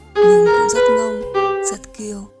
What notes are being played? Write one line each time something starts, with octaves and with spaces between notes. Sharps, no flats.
G#4
A#4
B4
G4